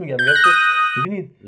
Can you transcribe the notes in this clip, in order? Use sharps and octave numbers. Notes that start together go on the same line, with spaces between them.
G6
F#6
A#6
D#6